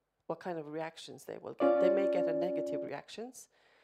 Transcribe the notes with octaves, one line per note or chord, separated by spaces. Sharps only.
C#4 F4 D5